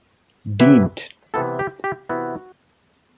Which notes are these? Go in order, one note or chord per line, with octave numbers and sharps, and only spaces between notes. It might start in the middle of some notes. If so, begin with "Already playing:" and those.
C3 E3 B3 E4 B4
C3 E3 B3 E4 A4
G4
G4
C3 E3 B3 E4 F#4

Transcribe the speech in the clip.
Didn't.